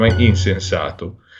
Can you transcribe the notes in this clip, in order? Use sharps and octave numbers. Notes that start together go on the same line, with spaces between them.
F#2 F#6